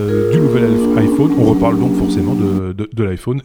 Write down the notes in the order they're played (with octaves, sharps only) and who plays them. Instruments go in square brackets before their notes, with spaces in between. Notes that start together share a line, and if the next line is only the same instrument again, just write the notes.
[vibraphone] F4 G#4 A#4
A#3
A#3
D4
C#4
F#3
F#3 G4
A#3
D4
F#3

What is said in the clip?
du nouvel iPhone. On reparle donc forcément de, de, de l'iPhone.